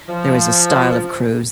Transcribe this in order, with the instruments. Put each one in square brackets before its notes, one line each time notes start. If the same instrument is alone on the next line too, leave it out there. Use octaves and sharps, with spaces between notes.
[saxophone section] F3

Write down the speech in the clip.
There is a style of cruise.